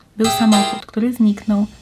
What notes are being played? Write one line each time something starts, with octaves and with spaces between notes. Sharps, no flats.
G4 G#4 E5 G#5
E4 F4 G4 G#4 A#4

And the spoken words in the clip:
był samochód, który zniknął